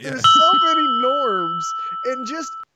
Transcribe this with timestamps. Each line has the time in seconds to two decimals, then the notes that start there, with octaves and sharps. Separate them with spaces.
0.24 E6 F#7 G7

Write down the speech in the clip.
There's so many norms and just